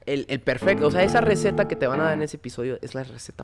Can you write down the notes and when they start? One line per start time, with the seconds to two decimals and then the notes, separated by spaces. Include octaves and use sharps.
0.62 A2 G#3 C4 A4
1.00 D#3 A#3 F4 F5 G5 G#5
1.94 A1 G3 D#4